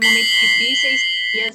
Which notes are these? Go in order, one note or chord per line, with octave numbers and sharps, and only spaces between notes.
B6 C7 F#7 G7